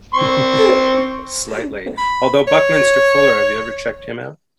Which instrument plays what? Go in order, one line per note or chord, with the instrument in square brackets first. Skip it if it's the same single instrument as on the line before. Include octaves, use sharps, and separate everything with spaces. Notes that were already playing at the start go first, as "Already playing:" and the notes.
[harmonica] C4 C6 C#6
[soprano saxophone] B5
C#5